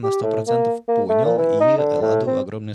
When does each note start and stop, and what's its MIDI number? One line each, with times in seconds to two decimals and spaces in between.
0.03 0.18 67
0.23 0.40 45
0.47 0.73 58
0.88 1.02 58
1.09 1.24 57
1.25 1.37 46
1.38 1.57 52
1.60 1.77 63
1.78 2.01 50
2.02 2.21 45
2.27 2.41 60